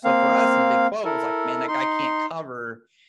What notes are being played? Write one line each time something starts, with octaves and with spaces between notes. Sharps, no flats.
A#3 C4 F5
E4 A4 A#4
D#4 C6